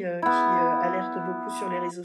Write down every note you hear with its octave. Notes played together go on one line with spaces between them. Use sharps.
B3 E4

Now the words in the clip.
mhm. euh, qui euh, alerte beaucoup sur les réseaux